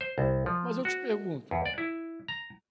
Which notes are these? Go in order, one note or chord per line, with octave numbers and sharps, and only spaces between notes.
C5
C2
F3
F#4
E2
D5
E4
A#5